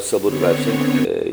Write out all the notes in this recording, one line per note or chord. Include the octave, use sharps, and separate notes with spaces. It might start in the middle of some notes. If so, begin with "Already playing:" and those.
D3 B3 C4 C#5